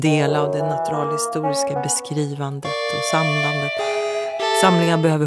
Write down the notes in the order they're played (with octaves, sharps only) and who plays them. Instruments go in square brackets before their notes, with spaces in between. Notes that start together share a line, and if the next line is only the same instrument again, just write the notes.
[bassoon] D#3
F#2
E3
A#3
C#4
B3
[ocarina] A#4 [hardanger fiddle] D5 [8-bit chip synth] F5 C#6
[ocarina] E5
[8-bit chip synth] G#4 G5 G#5
[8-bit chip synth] G4 [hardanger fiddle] A4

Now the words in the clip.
del av det naturalhistoriska beskrivandet och samlandet. Samlingar behöver